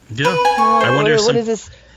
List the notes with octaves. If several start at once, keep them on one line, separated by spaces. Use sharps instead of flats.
B4
G#5
C#6
C5